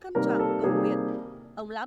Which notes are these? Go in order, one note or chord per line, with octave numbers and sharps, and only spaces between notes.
C3 D#3 G3 A#3 A#4
A4
C3 D#3 G3 A#3 G#4